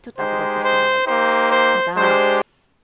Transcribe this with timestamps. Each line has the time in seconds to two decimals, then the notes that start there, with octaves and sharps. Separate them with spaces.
0.18 G#3 D#4 G4 C5
0.63 C5
1.07 A#3 D#4 G4 C5
1.52 C5
1.96 G#3 D4 G4 C5